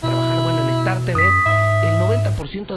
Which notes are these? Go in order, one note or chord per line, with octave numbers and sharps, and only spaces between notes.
B2 E4
F#2 D#6 B6
G#2 E5